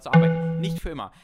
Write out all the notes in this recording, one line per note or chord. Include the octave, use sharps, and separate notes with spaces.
E3